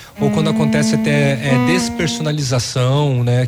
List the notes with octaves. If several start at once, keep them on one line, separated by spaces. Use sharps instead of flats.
G#3
A3
B3
A#3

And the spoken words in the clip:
ou quando acontece até é, despersonalização, né?